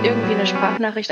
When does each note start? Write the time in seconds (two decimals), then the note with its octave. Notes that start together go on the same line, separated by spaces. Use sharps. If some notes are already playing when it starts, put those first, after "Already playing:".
Already playing: A2 G3 B3
0.23 F#3
0.55 C#4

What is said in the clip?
irgendwie eine Sprachnachricht